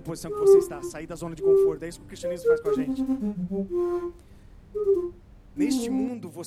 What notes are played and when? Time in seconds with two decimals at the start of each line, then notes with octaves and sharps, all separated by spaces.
0.29 G#4
0.43 G4
0.56 F4
1.40 G4
2.23 C5
2.44 A#4
2.65 G#4
2.75 C4
2.86 C4
2.97 C4
3.07 C4
3.21 G#3
3.36 F3
3.49 G3
3.70 F4
4.75 G#4
4.85 G4
4.95 F4
5.58 D4
5.68 C4
5.78 A#3
5.89 C4